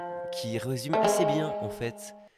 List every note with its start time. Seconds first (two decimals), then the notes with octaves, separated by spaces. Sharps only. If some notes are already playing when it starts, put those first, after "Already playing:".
Already playing: F3
0.93 A3
1.04 G#3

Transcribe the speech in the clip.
qui résume assez bien en fait